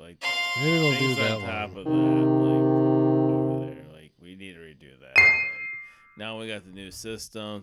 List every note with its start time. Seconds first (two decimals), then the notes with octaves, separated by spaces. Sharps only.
0.22 F5 C6
1.86 C3 D#3
5.16 C7 D#7